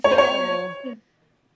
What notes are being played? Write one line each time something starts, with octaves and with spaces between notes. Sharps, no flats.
C#5
C5
C#5